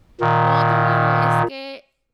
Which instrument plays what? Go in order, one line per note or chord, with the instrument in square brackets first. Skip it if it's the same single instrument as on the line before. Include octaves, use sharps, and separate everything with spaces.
[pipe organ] A#2 D#3